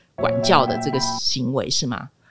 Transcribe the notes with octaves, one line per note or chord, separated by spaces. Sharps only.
A#2 F#3 C#5 E5
E5 G5
E5 G5
G5 B5